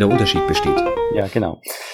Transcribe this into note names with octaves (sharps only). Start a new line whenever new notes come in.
F4
G4
G4
G#4
G4
F4
C5
A#4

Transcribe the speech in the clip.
der Unterschied besteht. Ja, genau.